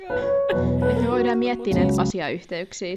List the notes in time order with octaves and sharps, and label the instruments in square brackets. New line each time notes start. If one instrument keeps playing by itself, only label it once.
[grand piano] B4
C#5
E2 B2 F#3 B4
B4
B4
A#4
F#4
C#2 C#3 F#3 F#4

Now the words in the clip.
god. Nyt me voidaan miettiä mut näitä siis- asiayhteyksiä.